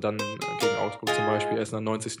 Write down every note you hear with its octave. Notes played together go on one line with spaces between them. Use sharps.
C5
G#4
A#4 D5 F5
G#3 F4 D#5 G#5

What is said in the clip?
dann äh, gegen Augsburg zum Beispiel erst in der 90.